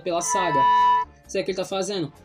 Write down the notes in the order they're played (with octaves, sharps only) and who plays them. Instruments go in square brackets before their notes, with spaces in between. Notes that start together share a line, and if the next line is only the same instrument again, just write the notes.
[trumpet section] A4 B5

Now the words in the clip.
pela saga. Isso é que ele tá fazendo.